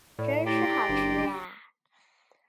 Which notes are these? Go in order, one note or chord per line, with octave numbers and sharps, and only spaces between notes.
A2 D5
E4 G4 D5 A#5 C6
F#1 D4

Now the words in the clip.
真是好吃呀。